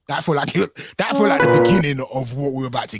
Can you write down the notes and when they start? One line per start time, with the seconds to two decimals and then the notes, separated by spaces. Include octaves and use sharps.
1.11 C#4
1.40 A#2 B4